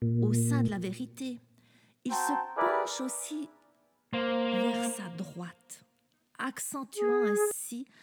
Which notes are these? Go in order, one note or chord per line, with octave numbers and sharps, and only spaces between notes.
A#2
C4 F#4 C5 G5 A5 A#5
E4 G#4 A#4 B4 D5
A#3 C5
G#4